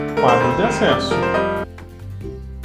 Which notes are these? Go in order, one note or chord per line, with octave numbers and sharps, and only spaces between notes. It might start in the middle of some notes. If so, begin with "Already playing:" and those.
Already playing: D3 A3
A3 A#4
C5
F2
D#3
C3 D5
F3 A#4
C5
G3 D#5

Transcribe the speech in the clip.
quadro de acesso.